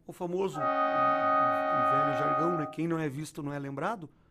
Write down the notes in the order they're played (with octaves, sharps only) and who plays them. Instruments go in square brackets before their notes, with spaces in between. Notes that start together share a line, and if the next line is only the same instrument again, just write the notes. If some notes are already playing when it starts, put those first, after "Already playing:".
[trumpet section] C#4 D#5 F#5 G5 D#6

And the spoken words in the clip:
O famoso e, e, e, velho jargão, né? quem não é visto não é lembrado,